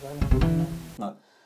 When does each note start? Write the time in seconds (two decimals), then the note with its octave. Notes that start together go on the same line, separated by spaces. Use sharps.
0.21 C#3
0.31 C3
0.41 E3